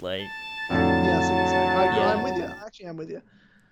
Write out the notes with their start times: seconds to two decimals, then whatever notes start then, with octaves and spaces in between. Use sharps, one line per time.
0.22 A5
0.70 F2 A2 D3 F#3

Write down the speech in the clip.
Like, Yeah, I see what you're saying. I agree. Yeah. I'm with you. I actually am with you.